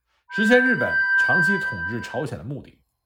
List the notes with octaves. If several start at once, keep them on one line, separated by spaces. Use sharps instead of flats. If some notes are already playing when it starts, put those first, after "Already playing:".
B5 G6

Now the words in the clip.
实现日本长期统治朝鲜的目的。